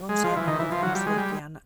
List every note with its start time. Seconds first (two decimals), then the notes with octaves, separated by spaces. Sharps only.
0.09 G#3
0.24 F3
0.36 E3
0.47 D#3
0.59 E3
0.72 F3
0.83 F#3
0.95 G3
1.06 G#3
1.18 G3